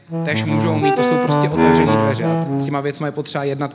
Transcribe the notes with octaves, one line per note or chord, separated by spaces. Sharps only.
E3
A2
A2
G4
B3
D3
E2
A2
E3
C#3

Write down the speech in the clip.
tež můžou mít, to jsou prostě otevřené dveře a s těma věcmi je potřeba jednat